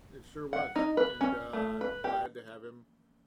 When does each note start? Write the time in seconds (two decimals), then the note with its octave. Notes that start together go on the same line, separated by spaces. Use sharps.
0.53 F#5
0.76 D#4
0.97 B4
1.21 C#4
1.53 A3
1.81 B4
2.04 G4